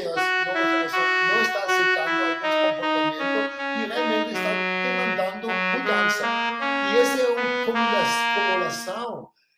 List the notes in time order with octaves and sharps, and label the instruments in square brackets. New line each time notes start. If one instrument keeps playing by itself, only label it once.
[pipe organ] F#4
E4
F#4
F#4
E4
D#4
D#4
C#4
C#4
D#4
F#3
F#3
G#3
A#3
C#4
B3
A#3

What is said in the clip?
as novas gerações não estão aceitando alguns comportamentos e realmente está demandando mudança. E essa é uma acumulação